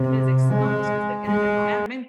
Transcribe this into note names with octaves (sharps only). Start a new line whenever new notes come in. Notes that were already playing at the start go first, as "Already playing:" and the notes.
Already playing: C3
G#3
G#3